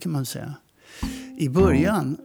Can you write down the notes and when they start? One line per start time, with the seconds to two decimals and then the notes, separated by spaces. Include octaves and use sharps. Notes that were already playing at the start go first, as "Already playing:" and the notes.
1.03 C4
1.59 E2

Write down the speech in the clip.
kan man säga. I början